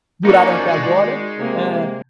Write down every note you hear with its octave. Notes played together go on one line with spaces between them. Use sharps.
F3 A#3 C#4 D#4 F#4 D5
D#3 G#3
C3 A#3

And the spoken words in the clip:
duraram até agora. É,